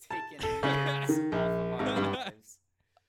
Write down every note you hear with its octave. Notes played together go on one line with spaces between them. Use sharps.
A5
A4
C#3
D#3
A#1
G#1
G2